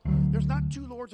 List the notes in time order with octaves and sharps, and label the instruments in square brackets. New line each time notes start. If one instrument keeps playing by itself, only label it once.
[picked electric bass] D2 F#3